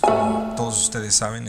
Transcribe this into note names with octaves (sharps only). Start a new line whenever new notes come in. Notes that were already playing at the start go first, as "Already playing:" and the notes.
A3 G#5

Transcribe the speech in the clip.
como todos ustedes saben,